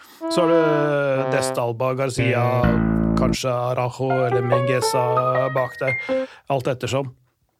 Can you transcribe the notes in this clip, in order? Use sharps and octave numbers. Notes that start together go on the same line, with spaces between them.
E4
C3
A#2
A1
F5
G4
C#5
A4
D#6
D#5
A#6
C7
C4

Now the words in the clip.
Så har du Destalba, Garcia, kanskje Arajo eller Mingueza bak der, alt ettersom.